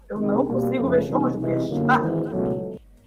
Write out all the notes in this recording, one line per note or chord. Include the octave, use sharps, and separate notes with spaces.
C3 D#3 G#3
B2 G3 A#3
F2 C#3 F3 A3
C3 E3 G3 B3 D#4
C3 E3 G#3
G1 F#2 D3 F#3 A#3
G#1 G#2 E3
C#2 B2 F#3 A3